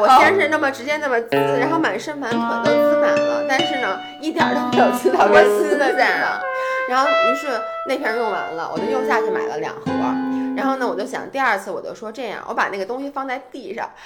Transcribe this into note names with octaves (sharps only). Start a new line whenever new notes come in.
A2
C#3 A4
A#3
D4
A5
F#5
B3
B3
G#3
F#5
C5
E5
E5
F5
A3 D#4 A4
C4 F4 G#4 B4